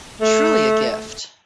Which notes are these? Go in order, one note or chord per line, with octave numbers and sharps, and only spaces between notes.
A3